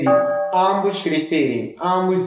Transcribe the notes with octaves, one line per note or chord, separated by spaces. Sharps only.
D5 G5 C#6 D#6